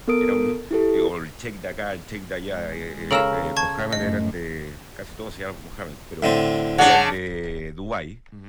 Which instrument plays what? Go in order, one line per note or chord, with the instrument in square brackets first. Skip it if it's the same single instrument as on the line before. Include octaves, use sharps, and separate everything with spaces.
[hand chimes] B3 A4 A#4 D#6 D7
E4 G4 A4
[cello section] G#3
[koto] C#3 A#4 A#5 [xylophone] A4 E6 E7
[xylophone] A5 C#6 G#6
[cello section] F#2 A2 [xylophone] D#5
[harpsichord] A2 D3 C4
[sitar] C#3 D4 [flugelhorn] F#5